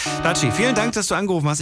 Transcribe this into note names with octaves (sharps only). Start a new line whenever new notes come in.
D3 D#4 F#4